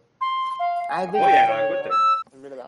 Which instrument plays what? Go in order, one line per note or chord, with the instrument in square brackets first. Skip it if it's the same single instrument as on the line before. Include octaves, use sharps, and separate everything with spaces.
[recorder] C6
F5
G#5
G5
C#5
E6